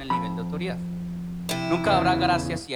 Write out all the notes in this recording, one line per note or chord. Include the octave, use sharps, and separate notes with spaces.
F2 B5
C3 E4
E2 C#3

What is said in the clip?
el nivel de autoridad. Nunca habrá gracia si